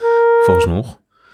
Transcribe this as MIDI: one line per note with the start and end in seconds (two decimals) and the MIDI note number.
0.01 0.64 70